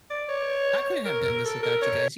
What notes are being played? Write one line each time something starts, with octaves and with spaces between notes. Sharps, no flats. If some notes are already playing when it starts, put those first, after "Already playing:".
D5
C#5
A#4
A#4
A4
A#4
C#5